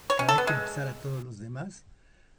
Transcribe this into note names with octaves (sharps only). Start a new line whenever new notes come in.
C#5
C#4
A4
B3
G#3